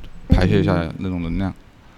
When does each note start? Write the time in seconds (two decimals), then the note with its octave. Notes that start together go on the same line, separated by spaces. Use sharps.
0.30 C4
0.38 F3
0.46 D#3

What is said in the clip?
排泄一下那种能量。